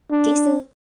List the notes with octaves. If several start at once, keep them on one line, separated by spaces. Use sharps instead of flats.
D4